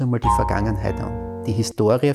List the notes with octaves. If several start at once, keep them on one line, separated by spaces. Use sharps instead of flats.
B1 F#2 G#5 A#5 C6
A#3 A5